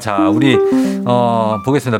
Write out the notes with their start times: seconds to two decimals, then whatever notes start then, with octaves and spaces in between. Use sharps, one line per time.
0.18 D#4
0.53 G4
0.72 C4
0.84 G3
1.52 D6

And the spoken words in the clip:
자, 우리 어 보겠습니다.